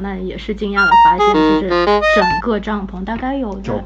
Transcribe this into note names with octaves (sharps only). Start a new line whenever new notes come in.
F6
A#5
G#4
D#3
F3
G#3
D#5
A5